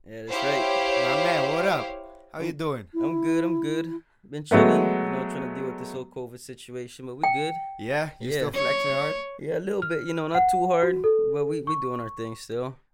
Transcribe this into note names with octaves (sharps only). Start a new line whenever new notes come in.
E4 G4 C5 C#5 F5
E4
F#3 G#3 A3 B3
G5
C#5
F6
F#5
F#4
A4
C#6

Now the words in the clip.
Yeah, that's right. My man, what up? How you doing? I'm good. I'm good. Been chilling, you know, trying to deal with this whole COVID situation, but we good. Yeah, you Yeah. still flexing hard? Yeah, a little bit, you know, not too hard, but we we doing our thing still.